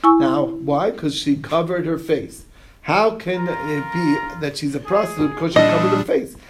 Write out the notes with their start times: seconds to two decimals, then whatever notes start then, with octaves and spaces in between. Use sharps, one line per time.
0.04 E4 G#5 C#6 E6
3.35 F4 A#4 A#5
4.86 G#4
5.56 A#2 G3 A3 D4 A4 D#5 D#6